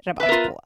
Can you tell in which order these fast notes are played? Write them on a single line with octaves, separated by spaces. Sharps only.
B4 E5 B3 A#4 F4